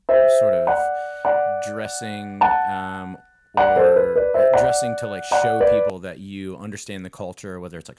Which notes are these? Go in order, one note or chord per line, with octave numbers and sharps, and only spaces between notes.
C5 E5
D5 F#5
D5 F#5
F#5 A5
D5 F#5
A4 C5
B4
B4 D5
C5 E5
D5 F#5
D5 F#5
B4 D5